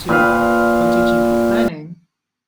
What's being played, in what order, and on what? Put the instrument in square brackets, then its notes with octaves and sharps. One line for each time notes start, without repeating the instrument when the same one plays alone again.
[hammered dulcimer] A#2 B4 F5